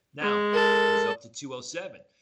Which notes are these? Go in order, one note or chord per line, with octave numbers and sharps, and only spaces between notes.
G#3
A4 A#4